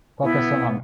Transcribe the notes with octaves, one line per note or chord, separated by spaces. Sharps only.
B3 E4